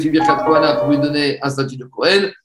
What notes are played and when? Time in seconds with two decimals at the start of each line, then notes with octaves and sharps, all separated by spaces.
0.20 G#5
0.29 C#6
0.37 D#5
0.46 A#4
0.55 D5